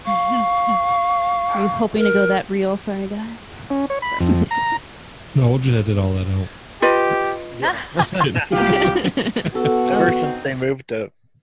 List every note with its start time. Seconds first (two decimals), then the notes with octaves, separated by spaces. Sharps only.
0.06 F5 C#6
1.97 A#4
3.70 C#4
3.90 C#5
4.02 B5
4.20 F2
4.51 A#5
6.82 F4 G4 B4 D#5
8.52 C2 F4 G4
9.55 B3 F#4 A4
10.23 C4 D#4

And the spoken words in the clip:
Are you hoping to go that real? Sorry, guys. No, we'll just edit all that out. yeah ever Okay. since they moved to